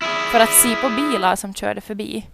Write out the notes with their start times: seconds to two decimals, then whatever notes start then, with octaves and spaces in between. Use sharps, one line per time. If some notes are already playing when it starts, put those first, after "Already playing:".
0.02 E4 G#4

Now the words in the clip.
för att se på bilar som körde förbi.